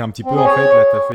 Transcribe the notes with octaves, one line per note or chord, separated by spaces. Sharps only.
C4
G#4
C#5